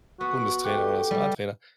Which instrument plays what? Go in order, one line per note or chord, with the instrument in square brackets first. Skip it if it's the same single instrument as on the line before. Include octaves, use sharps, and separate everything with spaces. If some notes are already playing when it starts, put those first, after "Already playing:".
[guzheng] B3 [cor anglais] F#4
[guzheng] A3 [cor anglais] G4
[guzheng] G3